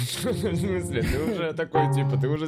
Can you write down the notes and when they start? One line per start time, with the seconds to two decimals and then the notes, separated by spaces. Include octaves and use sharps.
0.15 E2 G2 F3
1.75 C#3 C#4 G4 A#5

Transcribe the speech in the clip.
В смысле, ты уже такой, типа, ты уже